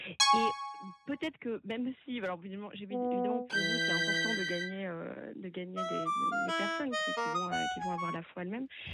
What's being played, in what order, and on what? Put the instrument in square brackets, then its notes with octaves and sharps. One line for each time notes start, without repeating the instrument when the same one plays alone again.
[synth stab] G#5 C#6
[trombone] B3
[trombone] E3 [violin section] G6 B6
[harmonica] E5
D6
F5
E4
D#5
A#3
D#6
F#5
G#5
C#6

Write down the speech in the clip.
Et peut-être que même si, alors évidemment, pour vous c'est important de gagner, euh, de gagner des, des personnes qui, qui vont, euh, qui vont avoir la foi elles-mêmes.